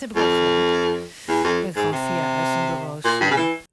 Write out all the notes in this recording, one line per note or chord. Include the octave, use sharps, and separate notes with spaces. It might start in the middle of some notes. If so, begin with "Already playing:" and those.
F2
E2
F2
G#2
C3
A#2
G2
C#3
E3